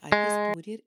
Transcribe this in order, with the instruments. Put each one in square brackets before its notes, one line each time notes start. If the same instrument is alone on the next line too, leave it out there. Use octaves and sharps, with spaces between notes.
[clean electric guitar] G#3